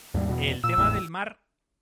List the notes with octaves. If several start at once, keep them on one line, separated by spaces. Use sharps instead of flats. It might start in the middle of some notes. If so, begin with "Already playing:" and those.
D#2 G#2 G3
E2 B2
A#2 E6
G#1 E2 A2